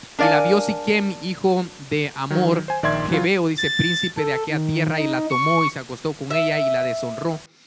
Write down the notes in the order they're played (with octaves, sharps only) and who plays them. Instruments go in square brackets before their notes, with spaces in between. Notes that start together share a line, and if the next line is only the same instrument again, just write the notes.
[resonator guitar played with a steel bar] D4 A#4 D5 F5 G#5
[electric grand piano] D#3 F#3
C5 G#5
A#1 D#3 D5 E5 C6 G#6
E3 F#3 F4
[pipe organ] A6
A4
D#3
D#4
C#6
[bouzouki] E5